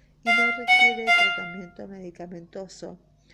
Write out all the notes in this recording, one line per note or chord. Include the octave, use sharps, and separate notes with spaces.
F5
F#5
F5